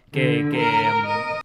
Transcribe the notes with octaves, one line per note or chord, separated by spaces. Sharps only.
D3
A#4
D#5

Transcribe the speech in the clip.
que, que, mm,